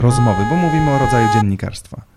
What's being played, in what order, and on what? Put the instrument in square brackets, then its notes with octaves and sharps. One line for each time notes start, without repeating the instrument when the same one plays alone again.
[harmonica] G#4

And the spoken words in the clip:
Rozmowy, bo mówimy o rodzaju dziennikarstwa.